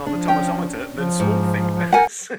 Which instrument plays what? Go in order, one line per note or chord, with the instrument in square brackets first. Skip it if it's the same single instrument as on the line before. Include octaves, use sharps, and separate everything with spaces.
[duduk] F3 [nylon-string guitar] D4
[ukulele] C#4 G5
[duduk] F3
[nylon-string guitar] G#2
[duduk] A#4 [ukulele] F#5 G#5